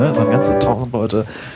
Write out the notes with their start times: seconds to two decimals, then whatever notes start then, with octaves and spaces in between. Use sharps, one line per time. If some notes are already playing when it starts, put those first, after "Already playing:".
Already playing: A2 B4
0.11 D4
0.16 C#5
0.28 G3
0.41 D5
0.46 G4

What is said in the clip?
Ne? So ein ganze tausend Leute.